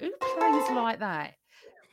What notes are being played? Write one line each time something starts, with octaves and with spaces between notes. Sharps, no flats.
F#4 C5
A4
C5 A5 B5
F#4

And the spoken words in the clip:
Who plays like that?